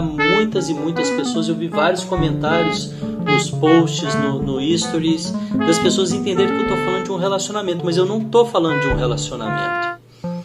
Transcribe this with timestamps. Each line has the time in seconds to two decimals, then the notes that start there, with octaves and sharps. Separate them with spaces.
0.18 D4 A4
0.57 C#4
0.96 B3 B4
1.04 C#4
1.11 B3
1.18 C#4
1.26 B3
1.35 A3
1.73 G#3 G#4
1.98 F#3
2.12 F#4
2.25 F3
2.50 G#4
3.19 F3
3.27 D3 G#4
3.53 C#3
3.66 F#4
3.79 D3
3.99 F3
4.04 D3 A3
4.31 C#3
4.39 D3
4.46 C#3
4.56 D3
4.82 F3 B3
5.07 F#3
5.16 F3
5.25 F#3
5.34 G#3
5.51 G#3
5.59 A3 G#4
5.86 G#3
6.11 B3
6.36 B3 A4
6.50 C#4
6.62 B3
7.67 F3
7.79 D3
7.92 C#3
8.69 D3 B4
9.46 F4
10.24 F3